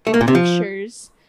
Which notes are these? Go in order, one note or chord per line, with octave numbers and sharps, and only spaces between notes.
A3
A#3
A#2
C3
F3